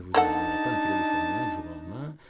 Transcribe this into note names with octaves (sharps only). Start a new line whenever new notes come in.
A#3 D4 D#4 A4 F#5 A5